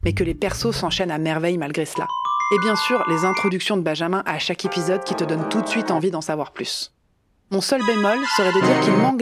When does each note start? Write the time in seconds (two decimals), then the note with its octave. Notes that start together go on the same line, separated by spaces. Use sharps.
0.03 G2
0.17 B1
0.30 D4
0.48 A1
0.61 C#3
0.75 F3
0.87 D#1
1.95 B5
2.09 C6
2.25 D6
2.40 C7
2.58 F#6
2.74 A5
2.96 D6
3.12 A#5
3.23 C7
3.35 D7
4.64 G4 A4 C5 F5
5.06 A2 D#3 F3 G#5
5.37 G3 G#3 A#3 D#4
5.54 C5 C#5 E5
5.67 D#4 A4 F#5
5.86 C3 E3 F#3 A#4
7.78 B5 D#6 G#6
8.21 A5 B5 C6 F6 F#6
8.60 C3 D#3 F#3 D#4 C6 C#7